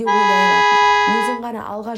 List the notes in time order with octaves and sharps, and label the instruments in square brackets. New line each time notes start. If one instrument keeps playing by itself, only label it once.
[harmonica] G#4 B5